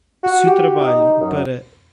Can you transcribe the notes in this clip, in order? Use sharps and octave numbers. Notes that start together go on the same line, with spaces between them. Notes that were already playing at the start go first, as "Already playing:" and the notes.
F#4
G4
D#4
F#2